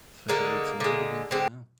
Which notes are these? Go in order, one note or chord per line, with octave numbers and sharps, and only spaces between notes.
D3 G#3 A#3
D3 G#3
D3 G#3 C4